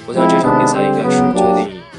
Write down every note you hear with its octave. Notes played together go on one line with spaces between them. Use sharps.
F3 G#3 C4 E4
C3 D#3 G#3 B3 D4
D3 G3 C4
C#3 F#3 B3
F#3 A#3 D4 G4